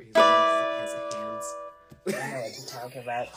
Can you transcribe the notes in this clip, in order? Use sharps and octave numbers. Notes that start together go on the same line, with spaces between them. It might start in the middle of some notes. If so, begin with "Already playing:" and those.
E4 B4 D5